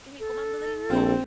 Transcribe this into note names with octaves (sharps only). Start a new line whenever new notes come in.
A4
A#1 C4